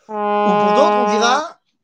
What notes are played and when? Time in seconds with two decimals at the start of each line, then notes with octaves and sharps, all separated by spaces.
0.11 G#3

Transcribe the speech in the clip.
Ou pour d'autres, on dira